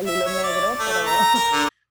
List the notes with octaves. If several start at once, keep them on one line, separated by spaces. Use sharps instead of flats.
E5
C#5
D5
A3
A#5
A#4
D3